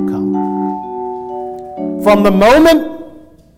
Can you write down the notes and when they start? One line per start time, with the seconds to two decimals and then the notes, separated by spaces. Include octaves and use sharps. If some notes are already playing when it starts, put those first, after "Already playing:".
Already playing: G3 D4 F#4
0.34 F#5 A5
0.82 B3 F#4
1.29 D5 F#5
1.76 F#3 A3 D4 F#4 C#5 E5
2.24 D5 F#5